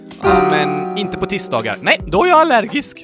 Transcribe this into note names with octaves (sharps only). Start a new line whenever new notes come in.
F#3 D#4 F4 G4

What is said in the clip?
Ja, men inte på tisdagar. Nej, då är jag allergisk.